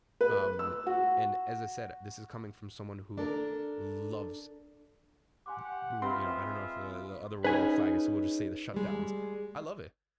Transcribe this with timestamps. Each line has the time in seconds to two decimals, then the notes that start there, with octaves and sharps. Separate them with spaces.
0.21 B4
0.59 E6
0.86 F#4
3.18 D4 A4 A#4
5.46 G4 F#5 G#5 C6 D6
6.02 G#3 C4 F4 B4 E5 B5 C6 F6
7.44 C#4 D#4 G#4 B4 G#5
8.74 G3 G#3